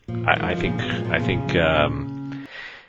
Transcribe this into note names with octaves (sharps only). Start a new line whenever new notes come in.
A#2 F3
D#3 F3 G#3
F3
B2
A#2 C#3
B2
A#2 F3 G#3
F3
A#2 C#3
F3 G#3
A#2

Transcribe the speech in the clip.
I, I think I think um,